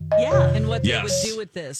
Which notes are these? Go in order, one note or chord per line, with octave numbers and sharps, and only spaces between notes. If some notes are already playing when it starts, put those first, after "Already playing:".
Already playing: F#2 D#3
D#5
F2 C3 D#3 C#5
C5
F3 C#5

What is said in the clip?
Yeah. And what they would do with this.